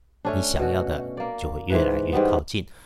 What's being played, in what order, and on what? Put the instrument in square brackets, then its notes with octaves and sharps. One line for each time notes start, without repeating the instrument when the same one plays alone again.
[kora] A3 C#4 D4
B2 F#4
A#3 D5
G#2 E3 B4
G#2 G3 B3